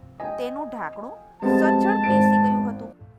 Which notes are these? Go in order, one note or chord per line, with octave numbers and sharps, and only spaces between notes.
D#5 G5 G#5
F2 G3 G#3 B3 C4 A5
G#1 C5 D7